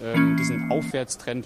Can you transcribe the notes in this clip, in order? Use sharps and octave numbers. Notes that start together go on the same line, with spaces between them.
E3 A#3 C#4 C#7
C7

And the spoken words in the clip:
ähm, diesen Aufwärtstrend